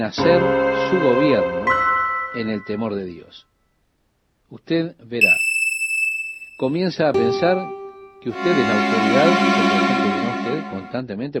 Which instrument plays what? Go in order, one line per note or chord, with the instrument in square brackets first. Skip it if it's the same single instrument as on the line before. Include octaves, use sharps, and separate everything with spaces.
[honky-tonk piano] C#2 G3 [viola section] C5
[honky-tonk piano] C6 F#6 [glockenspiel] E6 B6
[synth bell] E7
[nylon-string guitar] G4
[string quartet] G3 G#3 C#4 F4 F#4 E5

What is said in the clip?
hacer su gobierno en el temor de Dios. Usted verá, comienza a pensar que usted es la autoridad porque la gente viene a usted constantemente